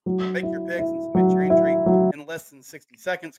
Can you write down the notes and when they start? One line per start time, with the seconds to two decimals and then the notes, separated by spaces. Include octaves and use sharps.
0.06 F#3
0.43 E4
0.79 E4
1.15 F#3
1.50 E4
1.86 F#3